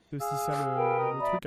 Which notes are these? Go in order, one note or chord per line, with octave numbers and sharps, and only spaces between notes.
G#4 F5 E6
A#4 B4 G5
B2 A#5 D#6
D5 E5 B5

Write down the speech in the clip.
C'est aussi ça le, le truc.